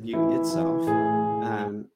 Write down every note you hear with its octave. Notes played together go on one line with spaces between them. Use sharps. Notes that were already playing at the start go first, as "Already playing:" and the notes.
Already playing: A2
E3 E4
E3
A2 G#4
A2